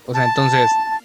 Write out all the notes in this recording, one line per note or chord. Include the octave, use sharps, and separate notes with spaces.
A5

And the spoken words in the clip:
o sea, entonces